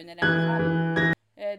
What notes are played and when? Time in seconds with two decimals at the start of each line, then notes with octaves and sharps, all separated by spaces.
0.22 E3 F#6 G#6
0.59 E3
0.96 E3 G#6 A#6